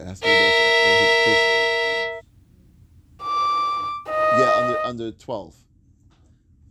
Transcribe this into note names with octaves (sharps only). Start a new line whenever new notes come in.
A#4 E5
D6
D#5